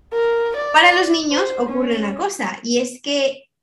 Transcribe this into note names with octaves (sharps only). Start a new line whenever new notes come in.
A#4
D5
C5
C#4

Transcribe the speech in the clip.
Para los niños ocurre una cosa, y es que